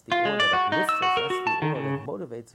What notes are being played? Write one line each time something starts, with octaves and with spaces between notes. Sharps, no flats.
F4
G#3
D5
F#4
D#4
E6
F#4
A#4
F#4
A5
D#3
C#3